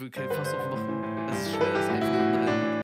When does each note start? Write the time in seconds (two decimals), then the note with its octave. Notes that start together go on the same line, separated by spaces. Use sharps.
0.16 G2 C5
0.30 D3 B4
0.44 G2 C5
0.59 D3
0.74 A2
0.88 E3
1.03 A2
1.17 E3
1.32 G2
1.46 E3
1.53 A4
1.61 G2 B4
1.75 E3 G4
1.89 A2 F#4
2.01 E3 E4
2.13 F#4
2.19 A2
2.33 E3
2.47 A2 D4
2.61 E3